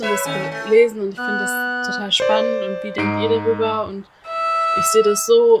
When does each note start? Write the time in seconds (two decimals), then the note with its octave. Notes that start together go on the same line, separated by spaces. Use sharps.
0.02 B4 C#5 E5
0.25 D#2 A3 C#4
0.52 A3
1.18 B3 F#6
2.20 C5 D5
2.98 G#2 D#4 C7 D7
4.28 E5